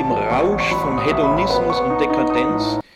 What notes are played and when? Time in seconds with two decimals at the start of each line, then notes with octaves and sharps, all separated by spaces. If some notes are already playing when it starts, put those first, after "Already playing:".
Already playing: A1 A5
0.12 F#3
0.31 A1 C#6
0.52 A1
0.60 C#6
0.71 F#3 B5
0.84 C#6
0.91 A1
0.98 D#6
1.11 A1 E5
1.24 B5
1.31 A1
1.37 B5
1.50 B3 B5
1.70 B3 C#6
1.90 D#4
2.10 D#4
2.30 D#4 D#6
2.50 A2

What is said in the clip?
im Rausch von Hedonismus und Dekadenz